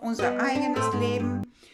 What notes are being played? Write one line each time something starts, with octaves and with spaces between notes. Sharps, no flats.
B3 D#5
D4
A2 A3 C4
G#2
G2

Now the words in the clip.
unser eigenes Leben